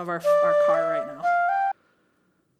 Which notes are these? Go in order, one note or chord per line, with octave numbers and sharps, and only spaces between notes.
D5
E5
F5
G5